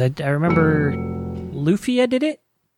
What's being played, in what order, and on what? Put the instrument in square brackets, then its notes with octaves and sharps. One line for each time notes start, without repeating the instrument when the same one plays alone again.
[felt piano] F1 F#3 E6 C#7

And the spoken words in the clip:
I, I remember Lufia did it,